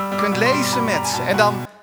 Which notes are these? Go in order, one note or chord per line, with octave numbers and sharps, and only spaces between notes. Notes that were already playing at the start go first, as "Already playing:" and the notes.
Already playing: G3 E6
G3
D6
B2
C6
G3
B2 B5
G3 A#5
G#5
B2 A5
B2 F#5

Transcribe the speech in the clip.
kunt lezen met ze. En dan,